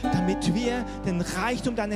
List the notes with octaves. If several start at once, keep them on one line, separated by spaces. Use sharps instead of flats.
C4 D4 F#5 G#5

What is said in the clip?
damit wir den Reichtum deiner